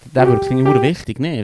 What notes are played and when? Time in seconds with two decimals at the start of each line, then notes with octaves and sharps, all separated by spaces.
0.18 F#4
0.26 G4
0.65 G4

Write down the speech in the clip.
Der wirkt nicht hure wichtig, ne?